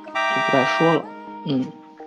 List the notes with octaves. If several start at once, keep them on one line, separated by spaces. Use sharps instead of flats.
E5 G5 A#5 D6